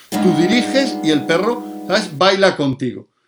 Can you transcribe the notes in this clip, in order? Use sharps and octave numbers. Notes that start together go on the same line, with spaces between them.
G3 G#3 B3 D4 D#4 F4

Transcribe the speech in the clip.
Tú diriges y el perro, ¿sabes?, baila contigo.